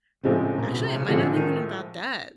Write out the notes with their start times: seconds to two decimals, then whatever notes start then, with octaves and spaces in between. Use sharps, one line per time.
0.23 A#1 A2 C#3 F3 G#3 C4
0.58 A#2
0.71 B2
0.84 C3
0.96 C#3
1.08 A#1 A2 D3 F3 G#3 C4
1.36 D#3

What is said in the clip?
actually, it might not even about that.